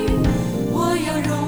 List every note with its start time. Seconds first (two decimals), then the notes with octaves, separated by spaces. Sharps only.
0.17 C2 C3 D#3
0.53 C3 G3 A#3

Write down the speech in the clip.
我要荣